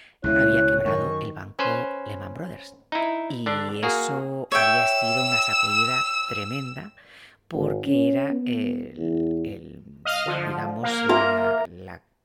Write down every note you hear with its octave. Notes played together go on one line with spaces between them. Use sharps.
C#2 B2 E4 C#5 F#6
F#2 D#3 C#6
C#4 B4 C5
D#4 E4
D3 D4
A#3 F#4 G#4
C#5 E5 G5 E6
G#1
C#4
B3
E2
D#5 F5 F6
D3 F3
A#3 A#4
E5 A#5 C6